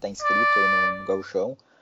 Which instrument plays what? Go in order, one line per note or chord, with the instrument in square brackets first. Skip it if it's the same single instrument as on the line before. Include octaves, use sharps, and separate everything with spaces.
[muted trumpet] D5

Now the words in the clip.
tá inscrito aí no, no gauchão.